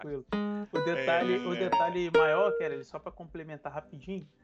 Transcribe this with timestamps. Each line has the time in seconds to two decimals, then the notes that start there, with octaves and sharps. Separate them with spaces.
0.32 G#3
0.75 B4
1.21 B3
1.72 A#5
2.14 A#4